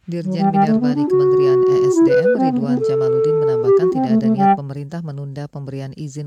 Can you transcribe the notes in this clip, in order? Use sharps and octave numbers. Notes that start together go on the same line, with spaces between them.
F#3
G3
G3
A3
B3
D4
F#4
E4
B4
B4
C4
B3
A3
B3
A4
G4
F#4
C4
A3
A3
G3